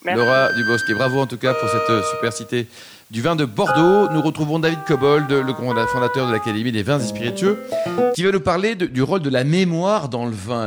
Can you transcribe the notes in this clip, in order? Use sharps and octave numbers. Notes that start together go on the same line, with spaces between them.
G6
A#4 D#5
C5 G#5 D#6 F6 F#6
G4
D#3
B4
G#4
G#2
G3
C4
E5
F3
B3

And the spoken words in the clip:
Merci. Laura Dubosc. Et bravo en tout cas pour cette super cité du vin de Bordeaux. Nous retrouvons David Cobold, le fondateur de l'Académie des vins et spiritueux, qui va nous parler du rôle de la mémoire dans le vin.